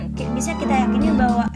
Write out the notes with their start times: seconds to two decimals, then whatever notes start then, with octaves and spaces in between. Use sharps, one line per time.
0.15 D2
0.55 C#2 A3 A#3